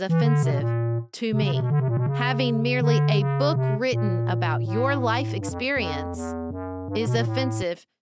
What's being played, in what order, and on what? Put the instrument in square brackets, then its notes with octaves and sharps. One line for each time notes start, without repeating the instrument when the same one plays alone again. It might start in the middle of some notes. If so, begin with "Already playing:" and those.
[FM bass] E3
D3
C3
B2
A#2
C3
C#3
C3
B2
D3
C3
A#2
B2
C#3
D3
C#3
C3
A#2
A2
G2
F2
F2
E2
F#2
G2
G#2
B2
A#2
A2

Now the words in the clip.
offensive to me. Having merely a book written about your life experience is offensive